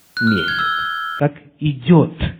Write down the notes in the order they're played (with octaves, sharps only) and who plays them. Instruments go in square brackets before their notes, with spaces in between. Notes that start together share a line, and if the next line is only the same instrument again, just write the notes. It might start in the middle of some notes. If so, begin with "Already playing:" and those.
[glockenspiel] F#6
F6
G7
G#6
E6